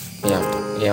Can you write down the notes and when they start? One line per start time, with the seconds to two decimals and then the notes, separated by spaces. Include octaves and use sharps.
0.23 C3 D#3 G#3 G#4 C5
0.32 A#4
0.41 G#4 C5
0.58 G#4 C5